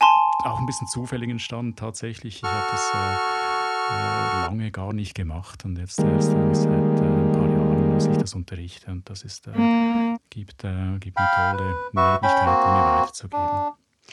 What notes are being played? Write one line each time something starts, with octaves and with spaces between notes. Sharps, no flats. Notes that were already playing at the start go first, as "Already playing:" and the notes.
G#5 A5 C6
F#4 A4 C#6 F6
D#3 G3 G#3 A#3
A#3
F5 G5 B5
B4
F#4 B4 E5 C#6
C#4 G5 B5
A#3 C4 F#4
D4